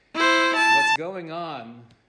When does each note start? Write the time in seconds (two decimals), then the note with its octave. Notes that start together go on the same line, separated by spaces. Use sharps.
0.16 E4 C5
0.57 A5